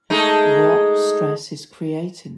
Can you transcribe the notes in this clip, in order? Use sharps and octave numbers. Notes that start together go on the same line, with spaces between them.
G#3 A3 D#4